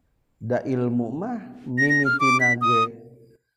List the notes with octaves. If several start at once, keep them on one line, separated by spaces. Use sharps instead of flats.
A#6
A#6
F6
D6
B6
D#6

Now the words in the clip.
ilmu mah mimiti nage